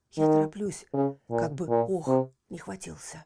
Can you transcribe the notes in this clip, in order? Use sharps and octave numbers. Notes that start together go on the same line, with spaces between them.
D#3
C#3
A#2
A#2
C3